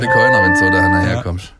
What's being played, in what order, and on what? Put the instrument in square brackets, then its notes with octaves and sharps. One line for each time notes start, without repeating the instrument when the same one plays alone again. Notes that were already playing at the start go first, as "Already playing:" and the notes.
[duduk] C5 [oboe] A5
[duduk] D4